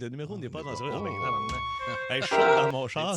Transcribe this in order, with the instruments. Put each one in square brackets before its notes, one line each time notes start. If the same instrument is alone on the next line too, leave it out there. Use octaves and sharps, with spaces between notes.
[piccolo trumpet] B5
C#6
C5
[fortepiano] G4 A#4 E5 [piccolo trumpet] C5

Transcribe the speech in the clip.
Le numéro n'est pas dans ce. Ah, oh. tabarnak. Hey, je saute dans mon char.